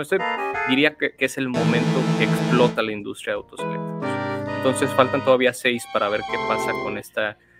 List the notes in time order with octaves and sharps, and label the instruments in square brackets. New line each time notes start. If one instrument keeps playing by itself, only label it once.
[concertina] A#3 A4 B4 D#5 F5 A#5
C#4 G4 D#5 G#5
G#4 A4 F5 F#5 G#5
[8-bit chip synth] D#3 E3 A3
[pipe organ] E3 G#3 E4 [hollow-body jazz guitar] B4
[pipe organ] G#2 [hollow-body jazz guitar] C3 [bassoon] D4 [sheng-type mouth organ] G4 A#4 D5
[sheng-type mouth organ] B4 D#5 A#5
[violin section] G5 C#6
[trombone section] C#2 C3 [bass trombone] A3 [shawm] C6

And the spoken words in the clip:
Este diría que, que es el momento que explota la industria de autos eléctricos. Entonces faltan todavía seis para ver qué pasa con esta